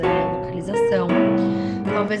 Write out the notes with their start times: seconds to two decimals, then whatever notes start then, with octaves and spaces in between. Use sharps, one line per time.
0.03 F#4 C#5 F5 A5
0.74 A#4
1.09 A2 G3 B3 E4 C#5 B5
1.85 G#2 G3 G#3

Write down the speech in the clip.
ali a localização. Talvez